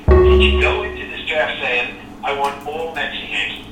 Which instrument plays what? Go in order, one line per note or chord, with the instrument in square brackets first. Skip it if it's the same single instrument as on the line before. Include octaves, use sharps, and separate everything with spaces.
[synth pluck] C#2 F#4